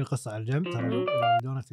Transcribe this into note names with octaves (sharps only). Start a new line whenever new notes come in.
F3
F2
F#3
D5
F5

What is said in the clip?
القصة على جنب ترى. الدونت